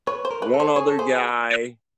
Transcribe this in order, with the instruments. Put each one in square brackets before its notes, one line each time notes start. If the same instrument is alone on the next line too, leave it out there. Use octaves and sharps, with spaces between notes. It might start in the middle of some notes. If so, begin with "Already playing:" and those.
[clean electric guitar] B4 [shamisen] C#5
[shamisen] C5
[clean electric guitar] A#4
[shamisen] B4
[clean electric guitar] A4
[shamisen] C5
[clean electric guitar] G#4 [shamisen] C#5
[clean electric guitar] A4
[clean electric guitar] G#4 [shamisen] C5